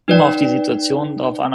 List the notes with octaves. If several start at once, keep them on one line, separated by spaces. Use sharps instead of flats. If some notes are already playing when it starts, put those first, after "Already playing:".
D#4 B4 D5 G5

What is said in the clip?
immer auf die Situation drauf an,